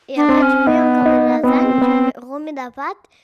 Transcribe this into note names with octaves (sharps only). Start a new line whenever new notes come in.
D4
C4
C#4
B3 D#4
D#4
B3 C4
B3